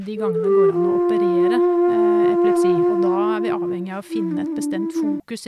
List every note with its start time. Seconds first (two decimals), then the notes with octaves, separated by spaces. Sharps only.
0.16 A4
0.34 A4
0.44 G4
0.73 F4
4.10 E4
4.31 D4
4.47 E4
4.52 D4
4.74 E4
4.94 E4
5.02 D4